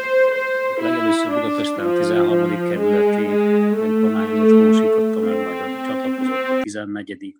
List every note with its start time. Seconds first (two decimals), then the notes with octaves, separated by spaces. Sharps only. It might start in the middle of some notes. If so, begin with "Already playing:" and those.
Already playing: C5
0.33 C5
0.82 E4
1.31 D4
1.81 F3
2.30 F3
2.79 G#3
3.29 G#3
3.77 A3
5.25 C4
6.23 C4